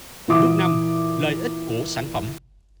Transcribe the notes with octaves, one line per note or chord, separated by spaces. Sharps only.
A#2 E3 E4 E5 D6 D#6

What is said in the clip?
Bước 5. Lợi ích của sản phẩm